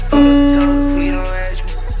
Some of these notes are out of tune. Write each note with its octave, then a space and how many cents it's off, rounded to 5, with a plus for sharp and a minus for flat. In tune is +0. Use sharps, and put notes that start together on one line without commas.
C#4 +45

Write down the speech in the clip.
Huh, told her, please don't ask me.